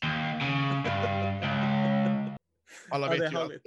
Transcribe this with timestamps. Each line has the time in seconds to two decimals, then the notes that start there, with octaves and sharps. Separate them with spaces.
0.03 D#2
0.42 C#3
0.86 G2
1.43 C#2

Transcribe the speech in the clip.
Liksom. Alla Ja, vet ju härligt.